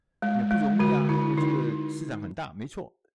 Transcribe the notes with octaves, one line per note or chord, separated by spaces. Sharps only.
G#3
G#3
D3 F#4
D3 E4
D3 D#4